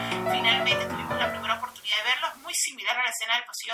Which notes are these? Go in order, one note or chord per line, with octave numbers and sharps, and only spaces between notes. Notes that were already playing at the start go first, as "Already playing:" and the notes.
Already playing: A#1
F#3
E5
A#1 F#5
A#5
F#3 G5
E5
F#1 D5
E2
F#1 D5
E5